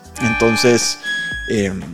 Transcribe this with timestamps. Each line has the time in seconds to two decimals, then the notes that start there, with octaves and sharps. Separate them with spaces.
0.16 D4 G5 G#5
1.05 G#6